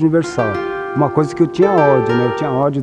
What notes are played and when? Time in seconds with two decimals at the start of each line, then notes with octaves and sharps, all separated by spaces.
0.23 F4
0.39 G4
0.54 F4
1.62 A4
1.78 G4
2.09 A#4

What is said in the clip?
Universal. Uma coisa que eu tinha ódio, né? Eu tinha ódio